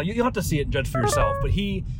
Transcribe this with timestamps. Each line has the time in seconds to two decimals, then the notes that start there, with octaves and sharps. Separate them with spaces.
0.95 E5
1.04 G#4
1.12 D5
1.21 C#5